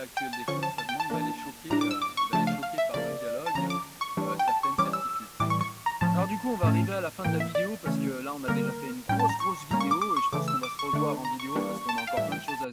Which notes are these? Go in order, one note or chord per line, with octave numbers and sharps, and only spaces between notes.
G5
A5
D3 F3 C#4 C#6
A5
A5
G5
A5
E3 A#3 D4
A2 G3 D4 A#5
D6
E6
D6
C#6
C#3 F3 A3 D4 A5
F5
F5
E5
C#3 F3 A#3 D5
A5
D3 F3 C#4 A#5
D6
C#6
E3 G3 D4
G5
A5
C#6
E3 G3 C#4 D6
E6
A2 E3 G3 D6
C#6
C#6
A#5
A2 F3 C#4 A5
A2 F3 A3 C#4
A2 E3 A#3 G5
E5
D5
C#3 E3 A3 C#4
D3 G3 A#3 A#4
A2 G3 C#4 G5
A5
A#5
C#6
A2 G3 A#3 C#4 A#5
C#6
D6
D6
C#6
C#3 E3 A3 D6
E6
D6
C#6
D3 A3 D4
A#5
C#6
E3 G3 A#3 D4
A5
G5
F5
A2 E3 G3 E5
G5
A5